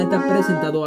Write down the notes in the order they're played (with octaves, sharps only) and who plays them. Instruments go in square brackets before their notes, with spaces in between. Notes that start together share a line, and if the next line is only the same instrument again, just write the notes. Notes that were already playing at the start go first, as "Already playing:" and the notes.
Already playing: [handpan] C4 F4 G#4 C#5
[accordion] D#4
C#4
D#4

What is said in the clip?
alta presentado